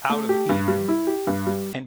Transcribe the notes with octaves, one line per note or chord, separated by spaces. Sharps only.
A3
G4
G2
G3
E4
G4
G2
G3